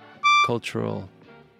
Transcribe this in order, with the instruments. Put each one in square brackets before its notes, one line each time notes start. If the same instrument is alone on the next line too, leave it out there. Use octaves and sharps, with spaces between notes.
[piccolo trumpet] D6